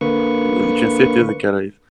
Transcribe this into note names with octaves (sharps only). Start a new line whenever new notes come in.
D3 A#3 B4 C#6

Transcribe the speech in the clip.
eu tinha certeza que era isso.